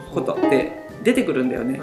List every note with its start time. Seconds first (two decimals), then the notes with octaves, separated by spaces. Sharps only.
0.36 F#4
0.43 D#4 G#4